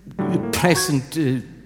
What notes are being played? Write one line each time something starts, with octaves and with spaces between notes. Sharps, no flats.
A2 D3 F#3 G3
A2 A#3
G#5 A#5
F#4 C#6 G6 G#6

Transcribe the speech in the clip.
present uh,